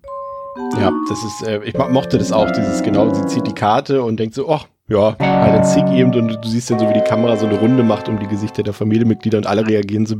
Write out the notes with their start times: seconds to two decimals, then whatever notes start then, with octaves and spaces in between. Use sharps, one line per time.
0.04 C#5 C6
0.56 B3 G4 F#5 A5
0.73 A#3 D4 D#4 F#4
0.87 D#4 C#6
1.05 G#5 C6
1.74 F3 A4 C5 D5
2.12 F3 F#3 C4 C#4
2.38 C4 E4 F4 D5 E5 F5
2.63 C4 D#4
2.93 D#3 C4 C#4 E4 B4
5.20 C#3 F#3 D5 D#5 F#5 A5
6.72 C4 F#4 A4 D#5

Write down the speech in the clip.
Ja, das ist, äh, ich mochte das auch, dieses genau, sie zieht die Karte und denkt so, oh, ja, Hide and Seek eben und du siehst dann so, wie die Kamera so eine Runde macht um die Gesichter der Familienmitglieder und alle reagieren so ein